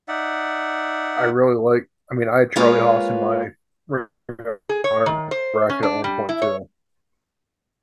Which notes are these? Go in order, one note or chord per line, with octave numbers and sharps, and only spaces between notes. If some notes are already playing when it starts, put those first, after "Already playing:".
D#4 D5 E5 F#5
G#3 A#3 F4 B4 C#5
G#4
C#5
D#3
C5
C#4
D4
G3
E4
C#5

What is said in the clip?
I really like. I mean, I had Charlie Haas in my Honor bracket at one point too,